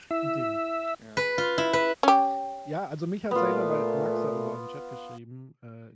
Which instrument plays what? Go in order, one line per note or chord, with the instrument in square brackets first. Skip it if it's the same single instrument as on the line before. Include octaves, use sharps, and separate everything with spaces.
[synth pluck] E4 [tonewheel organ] E5
[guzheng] B4
F4
E4
B4
[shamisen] C#4 G4
[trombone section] A#2 A3 [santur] B3 F4